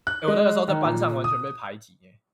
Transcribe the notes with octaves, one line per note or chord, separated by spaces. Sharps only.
F#6
G#3
D#3
A#2
D#6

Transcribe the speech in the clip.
哎、我那个时候在班上完全被排挤耶。